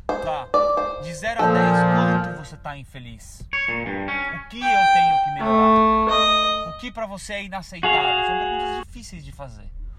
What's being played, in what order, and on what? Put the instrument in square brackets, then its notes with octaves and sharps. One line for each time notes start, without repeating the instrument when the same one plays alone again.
[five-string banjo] C5
D5
C5
[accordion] A#2 F3 [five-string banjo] A4
[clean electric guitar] C#5
A#2
G2
C#4
[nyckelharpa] G5
A3
D#5
[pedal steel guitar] F#4 G#4 F5